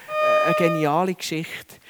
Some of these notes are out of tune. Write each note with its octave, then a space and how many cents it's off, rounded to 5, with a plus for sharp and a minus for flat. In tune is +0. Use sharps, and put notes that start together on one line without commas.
D#5 -25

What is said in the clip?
äh, eine geniale Geschichte.